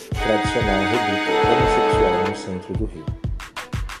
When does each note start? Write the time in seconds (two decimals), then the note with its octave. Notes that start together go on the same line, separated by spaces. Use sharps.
0.15 D#4 G#4 F#5
1.26 C#2 A4